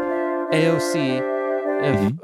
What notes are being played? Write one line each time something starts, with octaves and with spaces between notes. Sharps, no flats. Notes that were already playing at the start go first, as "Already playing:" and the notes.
Already playing: D4 F4 C5
E5
D4 F4 C5 E5
D4 G4 C5
D4 G4 C5 D5
E5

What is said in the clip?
AOC if Mhm.